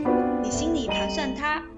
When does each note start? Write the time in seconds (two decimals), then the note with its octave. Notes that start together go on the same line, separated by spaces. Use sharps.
0.05 B3 C4 D4 F4 F#4 B4
0.87 G3 D#5 A#5 D#7 F#7